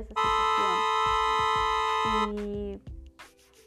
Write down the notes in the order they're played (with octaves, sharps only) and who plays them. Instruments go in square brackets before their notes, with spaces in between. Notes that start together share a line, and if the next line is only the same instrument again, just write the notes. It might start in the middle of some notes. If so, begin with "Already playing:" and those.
[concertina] A4 B5 C6 D#6 E6